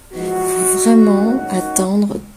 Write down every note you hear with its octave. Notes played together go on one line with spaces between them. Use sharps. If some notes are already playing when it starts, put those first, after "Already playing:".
G#2 F3 G#3 B3 D#4 F#4
G#2 D#3 F#3 A#3 C#4 D#4 F#4